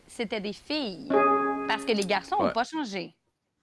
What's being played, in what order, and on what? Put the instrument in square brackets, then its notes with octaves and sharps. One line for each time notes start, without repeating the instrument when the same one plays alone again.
[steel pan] C#4 G#4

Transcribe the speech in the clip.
c'était des filles. Parce que les garçons n'ont pas changé